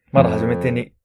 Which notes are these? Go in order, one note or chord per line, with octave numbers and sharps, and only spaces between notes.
F2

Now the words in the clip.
まだ始めてに